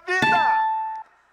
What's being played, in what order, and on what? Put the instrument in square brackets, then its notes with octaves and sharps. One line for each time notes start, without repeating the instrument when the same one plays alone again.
[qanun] A5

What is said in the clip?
vida.